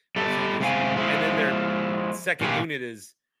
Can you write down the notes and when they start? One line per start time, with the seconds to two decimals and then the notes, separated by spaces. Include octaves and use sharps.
0.16 G3 A4
0.60 C3 G#3 B3 C4 F5 G#5
0.96 F3 G#3 E4
2.41 A#2 A#3 G4 G#4 B4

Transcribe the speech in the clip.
Porzingis. And then their second unit is,